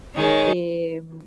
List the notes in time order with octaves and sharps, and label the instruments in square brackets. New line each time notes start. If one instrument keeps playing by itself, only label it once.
[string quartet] D#3 G#3 C#5